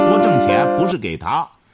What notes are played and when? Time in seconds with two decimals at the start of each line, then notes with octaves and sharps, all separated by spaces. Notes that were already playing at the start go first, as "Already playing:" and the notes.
Already playing: G3 D4 F4
0.20 F4
0.49 C5